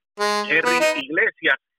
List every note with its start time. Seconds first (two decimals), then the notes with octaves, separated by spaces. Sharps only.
0.20 G#3
0.65 B3
0.80 D#4